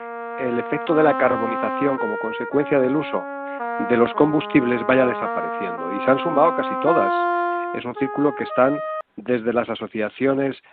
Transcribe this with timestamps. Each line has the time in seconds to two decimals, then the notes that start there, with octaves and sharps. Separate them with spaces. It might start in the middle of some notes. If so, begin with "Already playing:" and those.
Already playing: A#3
0.88 C4
1.98 A#4
2.52 C#4
3.60 A#3
4.14 G#3
5.24 A#3
5.78 C4
6.86 F4
7.96 G#4
8.50 D#5